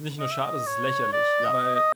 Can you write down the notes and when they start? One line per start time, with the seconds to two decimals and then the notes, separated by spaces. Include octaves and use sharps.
0.20 D#5
0.32 E5
0.44 D#5
0.67 C#5
1.13 D5
1.44 D#5
1.75 D#5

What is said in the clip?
nicht nur schade, es ist lächerlich. Ja. Weil